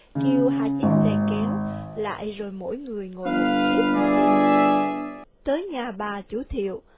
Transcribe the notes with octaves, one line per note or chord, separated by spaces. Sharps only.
C#3
G#1
G1 B4 F5
G#4 D5 E5